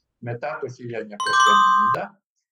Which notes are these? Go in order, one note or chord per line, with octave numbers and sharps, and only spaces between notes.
C6
G6
D6
C6
D#6